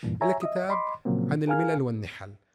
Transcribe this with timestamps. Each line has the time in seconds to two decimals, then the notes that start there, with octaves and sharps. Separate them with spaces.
0.03 E2 G2 A#2 E3
0.21 C#5 E5 G#5 A#5
0.42 D#5 E5 D#6
0.69 D#5 B5 C6 D6
1.05 A#2 C#3 F3 F#3 A#3 C4
1.47 G#4 A#4 F5 G#5 F6